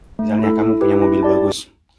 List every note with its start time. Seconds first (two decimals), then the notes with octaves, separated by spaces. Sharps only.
0.19 A3
0.39 E4 A4
0.60 E4
0.81 G4 B4
1.02 E4
1.23 G4 D5 A5